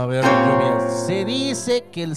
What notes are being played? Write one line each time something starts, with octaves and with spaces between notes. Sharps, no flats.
F#2 A#2 C4 G4 C#5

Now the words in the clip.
a haber lluvias. Se dice que el